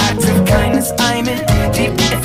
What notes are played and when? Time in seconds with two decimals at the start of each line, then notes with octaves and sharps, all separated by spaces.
0.18 F2 D#3 A#3 A#4
0.28 C5
0.39 C#5
0.49 D#5
0.60 F5
1.03 C2 A#2 G#3 C#4
1.38 D#5
1.47 F5
1.57 C#5
1.68 C5
1.79 G#4
1.89 D#2 D#3 G#3 C4 F#4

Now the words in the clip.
act of kindness. I'm in deep. If